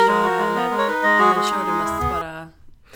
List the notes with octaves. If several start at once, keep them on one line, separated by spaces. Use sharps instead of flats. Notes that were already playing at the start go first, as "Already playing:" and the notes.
Already playing: A#4
G#3
F#4
G#3
B3
G#3
C#5
D#4 B4
G#3 D#5
F#4 G#4
G#3 G#4
D#4
G#3
E4
B3